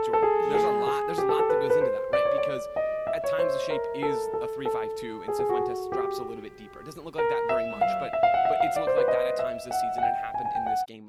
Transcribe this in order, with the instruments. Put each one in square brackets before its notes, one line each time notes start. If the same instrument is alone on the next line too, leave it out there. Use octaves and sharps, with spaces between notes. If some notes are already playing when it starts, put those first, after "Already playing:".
Already playing: [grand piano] A4
A4
G#4
G#4
G#4
G4
A4
A4
B4
B4
C5
D5
C#5
D5
D#5
E5
C#5
C5
A#4
A4
A4
A4
G#4
G#4
F#4
F#4
G4
A#4
E5
F5
E5
F5
F#5
E5
F5
D5
C5
B4
D#5
E5
F#5
F#5
G5
G#5
G#5
G5
F#5